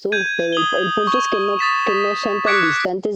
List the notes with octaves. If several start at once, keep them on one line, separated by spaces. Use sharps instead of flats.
G6 G#6 D#7
D#6 F#7 G7
C#6
D#6 A6 B6 E7
D6 F#6 G#6 B6 C#7 D7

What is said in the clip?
tú, pero el, el punto es que no que no sean tan distantes